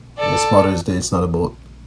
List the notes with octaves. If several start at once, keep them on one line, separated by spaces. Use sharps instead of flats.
A4 D5